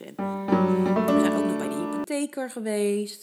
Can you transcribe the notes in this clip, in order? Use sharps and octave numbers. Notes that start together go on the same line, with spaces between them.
G3
G3
F#3
G3
A3
D4